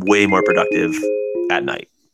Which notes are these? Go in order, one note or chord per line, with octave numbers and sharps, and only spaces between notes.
D#4 D#7
C7
G#4 C5
D#7
D#4 D#7
G#4 C5
F4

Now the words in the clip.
way more productive at night.